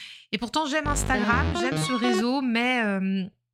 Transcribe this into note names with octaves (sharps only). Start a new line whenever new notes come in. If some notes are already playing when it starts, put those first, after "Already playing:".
G1
G#3
E2
F4
D#3
C#6
F#4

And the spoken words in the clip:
Et pourtant, j'aime Instagram, j'aime ce réseau, mais